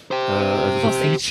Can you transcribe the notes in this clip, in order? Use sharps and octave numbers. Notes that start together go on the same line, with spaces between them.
G4 C5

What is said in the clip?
äh, also so Fiji